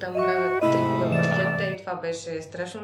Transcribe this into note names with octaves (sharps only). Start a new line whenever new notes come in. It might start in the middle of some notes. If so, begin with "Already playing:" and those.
F#4 D#5 E5 C#6
G#2 C3 A3 E4 D#5 B5
E3 D5 E7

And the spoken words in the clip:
там правят трикове въртят, те и това беше страшно.